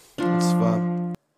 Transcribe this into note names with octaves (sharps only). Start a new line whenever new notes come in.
F3 D4 F4